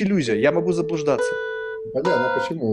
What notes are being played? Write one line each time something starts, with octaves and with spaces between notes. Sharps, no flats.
A4
B4
B4 C5 F5 A#5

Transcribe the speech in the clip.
иллюзия, я могу заблуждаться. Понятно, почему